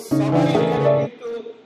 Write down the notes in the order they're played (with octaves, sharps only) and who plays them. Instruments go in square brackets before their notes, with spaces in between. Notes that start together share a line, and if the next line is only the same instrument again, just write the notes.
[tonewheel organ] C#3 [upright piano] C#4 D#4
[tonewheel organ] E3 [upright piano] D4 E4
[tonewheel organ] A3 [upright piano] G#4 A#4
[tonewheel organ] C#3
[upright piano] D5 E5